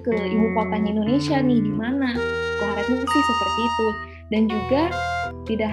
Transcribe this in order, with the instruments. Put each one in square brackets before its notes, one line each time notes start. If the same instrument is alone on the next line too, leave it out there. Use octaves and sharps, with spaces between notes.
[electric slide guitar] F#3
D3
[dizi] A#4
[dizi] A#5 [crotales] D#6 A#6
[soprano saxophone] F#4
[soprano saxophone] C5 [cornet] F5